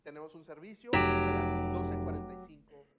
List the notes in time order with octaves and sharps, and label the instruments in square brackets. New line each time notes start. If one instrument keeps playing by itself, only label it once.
[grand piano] F1 B6 E7 [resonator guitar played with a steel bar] F#3 G4